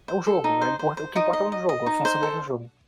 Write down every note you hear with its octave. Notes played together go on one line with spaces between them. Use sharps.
C5
A4
D#4
C5
C5
C5
D#4 D#5 D#6
D#5
D#5
D#5
D#4
C5
A4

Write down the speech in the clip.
É o jogo. É o que importa é o jogo, a função dele no jogo.